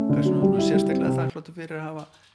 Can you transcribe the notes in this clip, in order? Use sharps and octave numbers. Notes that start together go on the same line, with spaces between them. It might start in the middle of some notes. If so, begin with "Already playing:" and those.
Already playing: A3 C#4
D3
F#3
G3
E4
G3
C4
C3